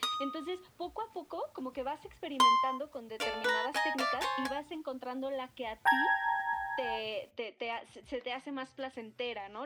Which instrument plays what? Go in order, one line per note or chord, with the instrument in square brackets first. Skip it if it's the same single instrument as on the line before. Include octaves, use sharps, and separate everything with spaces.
[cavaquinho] D#6
C6
A4 D5 F5
B4 A#5
D#5 G#5 A#5
D5 E5 F5
C5 C#5 G#5 A5
G#5
[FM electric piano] G5 A5 A#5 G#6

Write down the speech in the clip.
Entonces, poco a poco, como que vas experimentando con determinadas técnicas y vas encontrando la que a ti te, se te hace más placentera, ¿no?